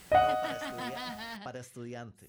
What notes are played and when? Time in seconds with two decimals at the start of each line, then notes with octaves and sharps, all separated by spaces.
0.12 D#5 F#5